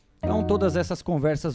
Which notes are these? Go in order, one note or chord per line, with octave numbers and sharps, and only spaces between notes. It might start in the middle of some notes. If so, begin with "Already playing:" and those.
F2 D#4 F#4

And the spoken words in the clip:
Então todas essas conversas